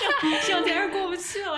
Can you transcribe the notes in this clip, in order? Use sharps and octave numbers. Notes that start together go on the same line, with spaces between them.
D#4
D5
A4
A4